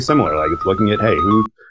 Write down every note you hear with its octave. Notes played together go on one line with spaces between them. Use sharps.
D#6
E6
D#6
E6
D#6
E6
E6
D#6
D#6
C#6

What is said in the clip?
similar. Like it's looking at, Hey, who,